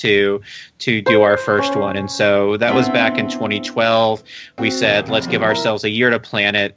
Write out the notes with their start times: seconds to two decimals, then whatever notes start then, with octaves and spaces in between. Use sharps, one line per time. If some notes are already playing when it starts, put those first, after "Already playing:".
1.06 C5
1.58 C#4
2.67 B3 C4 D4 E4
4.58 C4 F#4
4.82 D#1 A#3
5.08 F1
5.26 E2 F3 F#3
5.47 E4 A#4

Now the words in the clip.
to to do our first one. And so that was back in 2012 we said let's give ourselves a year to plan it.